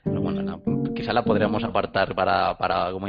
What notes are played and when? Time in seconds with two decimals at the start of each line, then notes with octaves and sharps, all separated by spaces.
0.06 A1 G2 D3 G3
0.67 D2 C#3 A#3
1.26 A1 G2 D3 A#3